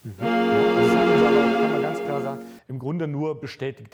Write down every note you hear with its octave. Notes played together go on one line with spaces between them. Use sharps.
F#3 A#3 C#4 F4 G#4 F5